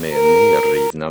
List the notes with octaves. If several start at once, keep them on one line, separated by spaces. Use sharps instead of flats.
A#4